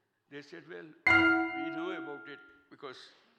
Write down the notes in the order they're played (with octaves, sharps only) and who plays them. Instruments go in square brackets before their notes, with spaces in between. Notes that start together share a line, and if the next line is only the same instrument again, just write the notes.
[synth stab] E4 F#5 [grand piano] F6 C7